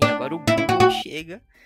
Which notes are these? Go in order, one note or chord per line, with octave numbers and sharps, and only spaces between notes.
D4
E4
E4
F#4
F#4